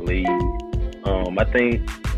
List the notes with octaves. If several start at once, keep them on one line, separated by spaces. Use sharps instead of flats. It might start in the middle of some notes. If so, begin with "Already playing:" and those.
F4 F5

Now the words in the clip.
league, um, I think